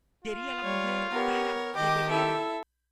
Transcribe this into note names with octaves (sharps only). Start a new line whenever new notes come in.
F4
G3 C#5
B3 G4 A#4 C#5
D#3 G4 D#5 G5 D6
E4 A4 E5